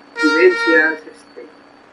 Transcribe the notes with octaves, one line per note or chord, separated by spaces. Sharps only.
A#4
A#4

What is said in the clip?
vivencias. Este,